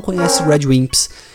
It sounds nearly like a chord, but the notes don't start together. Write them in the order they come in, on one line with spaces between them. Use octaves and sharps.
C#4 A#4 C4